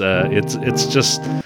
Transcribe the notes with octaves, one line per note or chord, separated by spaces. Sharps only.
C3 D#3 A#3 G4
C3 D#3 A#3 G4
D#3 C4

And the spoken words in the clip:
Uh, it's it's just